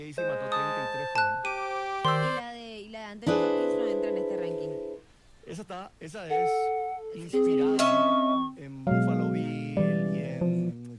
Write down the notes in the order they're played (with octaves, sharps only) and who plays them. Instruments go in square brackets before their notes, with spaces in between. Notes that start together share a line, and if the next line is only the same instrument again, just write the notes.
[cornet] G#3 [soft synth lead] C5
[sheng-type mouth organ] A5 [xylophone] D#6
[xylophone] A5 F#6
[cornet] G4 [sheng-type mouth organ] D6 [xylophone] D#7
[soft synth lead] D#3 [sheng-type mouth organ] C5 D5 [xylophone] C6 E6
[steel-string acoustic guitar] D4 E4 G#4 B4 C5
[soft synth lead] A4 [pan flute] F#5
[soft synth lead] C4 [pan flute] G#4
[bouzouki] C#4 D#5 E5 [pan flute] C#6
[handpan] B2 G#3 F5 [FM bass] F#3
[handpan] E3 D5 [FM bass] G3
[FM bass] F3